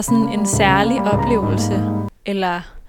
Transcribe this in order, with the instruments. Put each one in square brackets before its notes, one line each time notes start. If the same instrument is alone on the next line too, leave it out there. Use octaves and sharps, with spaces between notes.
[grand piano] C#3 B5
A#3
G3
C#2
C#3
A#3
G3
C#2
A#5
G3 B5
G#2
A#3
G#2
G3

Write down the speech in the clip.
sådan en særlig oplevelse, eller